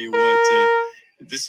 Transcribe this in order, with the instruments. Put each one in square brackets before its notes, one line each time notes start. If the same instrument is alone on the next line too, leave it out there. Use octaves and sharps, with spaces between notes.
[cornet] A#4